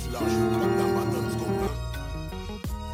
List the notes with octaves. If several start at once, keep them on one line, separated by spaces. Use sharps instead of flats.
A2 F4
G3
A2
G3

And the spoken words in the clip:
tu lâches, faut pas que t'abandonnes, tu comprends?